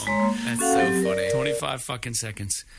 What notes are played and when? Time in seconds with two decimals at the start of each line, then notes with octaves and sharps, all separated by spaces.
0.07 G#3 C#5 A#5 C6
0.20 A#3
0.59 C#4 F#4 A4 F5 F#5
0.78 F#3 C4 G4
1.02 A#4 D5
1.27 A#4 D5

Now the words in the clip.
long. That's so funny. 25 fucking seconds.